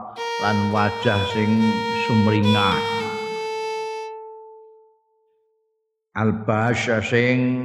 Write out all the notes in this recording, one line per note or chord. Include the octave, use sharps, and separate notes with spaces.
A#4
A#4
B4
A#4
A#4
B4
A#4
A4